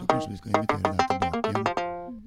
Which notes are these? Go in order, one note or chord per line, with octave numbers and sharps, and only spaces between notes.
D#3
D#3
D3
D#3
C4
C4
C4
A#3
A3
G3
F3
F3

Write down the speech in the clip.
Så kanskje vi skal invitere deg tilbake igjen mm.